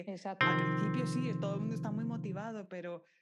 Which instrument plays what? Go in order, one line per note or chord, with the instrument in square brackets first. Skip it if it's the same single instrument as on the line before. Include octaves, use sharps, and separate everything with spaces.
[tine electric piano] C3 D#3 F3 [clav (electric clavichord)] C4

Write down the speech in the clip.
Exacto. al principio sí, todo el mundo está muy motivado, pero